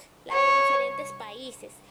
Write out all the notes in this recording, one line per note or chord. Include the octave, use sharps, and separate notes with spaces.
C#5